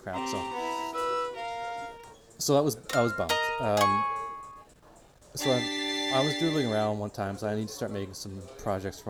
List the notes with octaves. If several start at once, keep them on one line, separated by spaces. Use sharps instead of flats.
C4 G4 A#5
B3 E4
B4 E6
A#4 F5
C4 F6
A#4 D#5 A#5
G#4 C#6
D4 G4 A6 B6 C7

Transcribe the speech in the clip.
crap. So so that was I was bummed. Um, so I. I was doodling around one time, so I need to start making some projects for